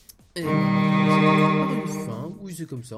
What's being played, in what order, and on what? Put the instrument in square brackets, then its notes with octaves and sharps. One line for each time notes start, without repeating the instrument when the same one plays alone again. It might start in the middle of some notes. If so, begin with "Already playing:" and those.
[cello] D#3 G3